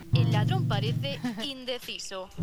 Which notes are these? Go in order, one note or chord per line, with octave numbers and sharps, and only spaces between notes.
A#2 C#3 E3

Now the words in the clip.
El ladrón parece indeciso.